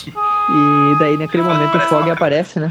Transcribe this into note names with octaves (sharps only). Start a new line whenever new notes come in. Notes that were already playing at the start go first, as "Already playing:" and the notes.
G#4
E4